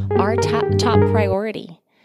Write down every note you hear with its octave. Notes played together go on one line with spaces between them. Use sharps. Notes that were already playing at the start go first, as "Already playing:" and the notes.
Already playing: G2
G#4
A#3 G4
A#4
D#3 G#4
G4
G2
G#4
G2 G#4
A#4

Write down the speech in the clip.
our top, top priority?